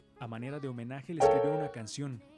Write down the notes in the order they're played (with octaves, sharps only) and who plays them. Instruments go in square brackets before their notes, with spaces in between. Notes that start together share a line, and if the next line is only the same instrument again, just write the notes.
[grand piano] A4 A#4 C#5 F5 G5